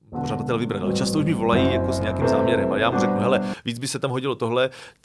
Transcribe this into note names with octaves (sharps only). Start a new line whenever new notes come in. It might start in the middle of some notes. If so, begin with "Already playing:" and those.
E1 E2 D3
A1 G2 F#3 C4
F#1 F#2 F#3 C4 E4
C3 E3 A3 C4
B2 G3 D4 F#4 C5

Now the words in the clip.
pořadatel vybrat, ale často už mi volají jako s nějakým záměrem a já mu řeknu, hele, víc by se tam hodilo tohle,